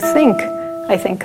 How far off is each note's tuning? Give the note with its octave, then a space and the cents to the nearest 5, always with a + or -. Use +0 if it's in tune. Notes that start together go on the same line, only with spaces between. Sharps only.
E4 +25 E5 +0 E6 +0